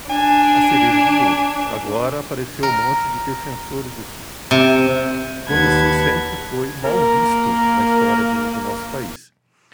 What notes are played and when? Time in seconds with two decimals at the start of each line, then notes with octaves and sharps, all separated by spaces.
0.10 D4 G#5
2.63 A#4
4.51 C3
5.48 D#2 B4 F#5 A5 G#6
6.85 A#3 A#4